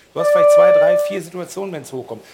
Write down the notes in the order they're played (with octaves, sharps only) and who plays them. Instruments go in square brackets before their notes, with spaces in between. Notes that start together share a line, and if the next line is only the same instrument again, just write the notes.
[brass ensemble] D5